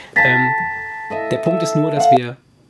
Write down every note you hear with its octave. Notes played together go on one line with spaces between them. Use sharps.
G5 A5 A#5 A6 B6
A4 D#5 E5
E5
F5 F#5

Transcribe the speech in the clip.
Ähm, der Punkt ist nur, dass wir